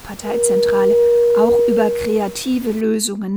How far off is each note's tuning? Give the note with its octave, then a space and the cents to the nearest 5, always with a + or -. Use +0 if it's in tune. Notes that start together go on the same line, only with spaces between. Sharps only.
A#4 +30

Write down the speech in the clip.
Parteizentrale auch über kreative Lösungen